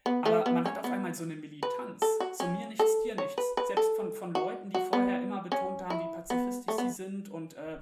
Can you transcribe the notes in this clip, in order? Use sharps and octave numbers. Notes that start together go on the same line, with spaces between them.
B3
A3
B3
C#4
B3
B4
A4
F#4
C#4
A4
C#5
B4
B4
A4
F#4
F#4
B3
C#4
E4
B3
A3
B3